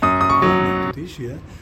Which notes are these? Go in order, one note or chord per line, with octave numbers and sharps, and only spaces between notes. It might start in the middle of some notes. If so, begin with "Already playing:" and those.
F#2 D#6
D#6
C#6
F#3